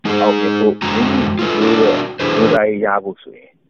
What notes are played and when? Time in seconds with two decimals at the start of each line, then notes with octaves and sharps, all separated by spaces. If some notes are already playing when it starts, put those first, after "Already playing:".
0.05 G#3 D#4 G#4
0.82 F2 D3 G#3 F#4 A#5
1.39 F4 F#4 A4 B4
1.60 D4 F#4 A#4 D5
2.20 E2 D4 E4 G#4 B4 C5